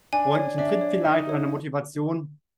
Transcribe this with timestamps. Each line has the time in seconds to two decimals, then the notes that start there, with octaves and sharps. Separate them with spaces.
0.13 D4 G#5
0.35 C#5
0.58 D4 E5
0.81 C#5
1.05 D#4 E5
1.29 C#5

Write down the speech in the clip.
freundlichen Tritt vielleicht oder eine Motivation.